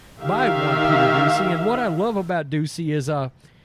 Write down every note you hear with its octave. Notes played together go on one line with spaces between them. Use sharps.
D#3 G4 E5 F5